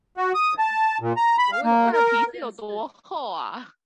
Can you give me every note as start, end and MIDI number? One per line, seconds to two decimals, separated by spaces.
0.17 0.32 66
0.34 0.54 87
0.59 0.98 81
1.01 1.13 46
1.17 1.36 82
1.38 1.51 83
1.52 1.60 77
1.65 1.89 58
1.93 2.24 70